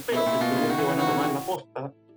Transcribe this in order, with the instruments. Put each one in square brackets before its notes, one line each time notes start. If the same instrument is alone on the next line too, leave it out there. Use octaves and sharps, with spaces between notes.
[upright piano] B2 [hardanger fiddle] E4
[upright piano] A#2
[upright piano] B2 [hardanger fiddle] F4
[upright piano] C#3
[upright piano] D#3 [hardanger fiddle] F#4
[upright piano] E3
E3
[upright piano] D#3 [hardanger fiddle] F#4
[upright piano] D3
C3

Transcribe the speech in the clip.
espero, estoy seguro que van a tomar la posta